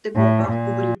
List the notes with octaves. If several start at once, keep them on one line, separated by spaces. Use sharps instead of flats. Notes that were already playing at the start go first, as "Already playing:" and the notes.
A2
A#2